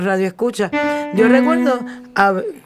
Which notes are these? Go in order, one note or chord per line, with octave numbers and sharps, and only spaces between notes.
D4
B3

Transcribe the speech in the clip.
radio escucha. Yo recuerdo a-